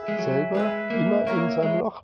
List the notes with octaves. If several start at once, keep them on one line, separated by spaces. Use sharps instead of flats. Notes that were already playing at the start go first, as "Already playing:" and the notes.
Already playing: G#4 B4 E5
G#3
F#3
G#3 G#4 B4 E5
A#3
A#3 E4 A#4 C#5
G#3